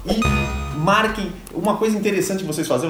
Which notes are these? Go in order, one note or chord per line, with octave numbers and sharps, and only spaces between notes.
C#2 D#6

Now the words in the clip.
E marquem uma coisa interessante que vocês fazem.